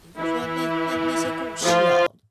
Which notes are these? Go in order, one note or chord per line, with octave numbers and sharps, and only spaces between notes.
E3 E4
F3 F4